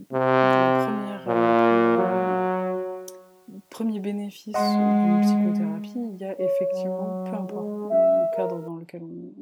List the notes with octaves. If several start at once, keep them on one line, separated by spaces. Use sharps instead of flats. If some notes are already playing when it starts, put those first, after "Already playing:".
C3
A#2
F#3
G#3 D#5 F#5 C6
C#5
F#3
G#3
E5
A#4